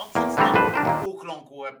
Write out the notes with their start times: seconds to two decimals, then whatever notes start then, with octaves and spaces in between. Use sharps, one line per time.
0.15 E2 A#3
0.37 D3 E3 G3 A3 C4 A#5
0.54 C2 F2 D4 B4 C5
0.74 D4 A#4 C5
0.85 D#2 A#2 A#3